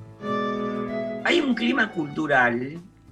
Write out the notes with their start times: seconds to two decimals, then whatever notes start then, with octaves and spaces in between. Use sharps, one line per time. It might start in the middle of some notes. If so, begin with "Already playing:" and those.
0.20 B2 G#3 D5
0.87 E5
1.20 F5
1.53 F#5
1.86 F#5